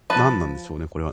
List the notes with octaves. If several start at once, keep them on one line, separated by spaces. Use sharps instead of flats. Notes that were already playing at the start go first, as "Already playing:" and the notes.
F3 B4 A5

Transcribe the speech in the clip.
何なんでしょうね、これは。